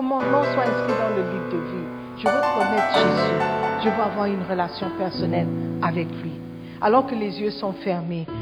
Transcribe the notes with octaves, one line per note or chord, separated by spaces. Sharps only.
E2 B2 G3 B3 B4 D5
C5 E5
B4 D5
A4 C5
D5 F#5
A5 C6
F#5 A5
E5 G5
G2 D3 F#3 A3 D5 F#5
C5 E5
F#5 A5
F#5 A5
E5 G5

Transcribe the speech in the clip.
mon nom soit inscrit dans le livre de vie. Je veux connaître Jésus. Je veux avoir une relation personnelle avec lui. Alors que les yeux sont fermés,